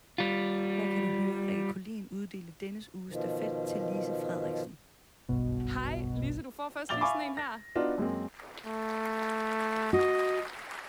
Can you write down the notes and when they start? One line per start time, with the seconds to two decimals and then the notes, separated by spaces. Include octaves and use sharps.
0.18 G3 F4
3.08 B2 D#3 F3
5.29 F#1 B1 G2 B2
6.89 A#1 E5 D6 A6 F7 G7
7.01 E5 F5 G#5 B5 C#6 D6
7.37 A#6
7.75 B3 D4 D#4 F4 F#4
7.98 F#2 G#3 A#3 C4
8.66 A3
9.93 F#4 D#5